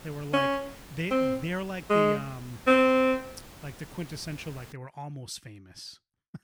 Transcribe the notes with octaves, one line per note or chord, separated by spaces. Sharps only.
C#4
C4
G#3
C4